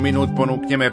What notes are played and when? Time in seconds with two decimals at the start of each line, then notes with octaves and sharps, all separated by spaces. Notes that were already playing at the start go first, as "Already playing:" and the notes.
Already playing: F#2 G5
0.09 G3
0.23 D3
0.39 C#4
0.53 C#4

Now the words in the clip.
minút ponúkneme